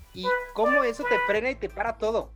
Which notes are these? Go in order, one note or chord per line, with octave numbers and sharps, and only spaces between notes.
B4
D5
B4